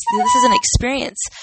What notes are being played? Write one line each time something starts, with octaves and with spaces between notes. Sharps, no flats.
A#5
B5
F#5
B5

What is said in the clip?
This is an experience,